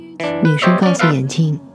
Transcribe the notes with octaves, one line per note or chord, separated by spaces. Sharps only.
E3 D4
B4
G4 C5 C#5 D#5 E5
C#4 D5
F4 A4 B4 E5 F5